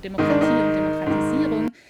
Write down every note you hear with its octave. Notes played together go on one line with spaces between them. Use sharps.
G#2 D#3 D#4
D4
D#3 D#4
G#2 D#3